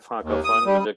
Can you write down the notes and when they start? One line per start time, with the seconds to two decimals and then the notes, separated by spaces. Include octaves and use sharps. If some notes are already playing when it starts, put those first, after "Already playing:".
0.23 D#2
0.44 D#6
0.66 G3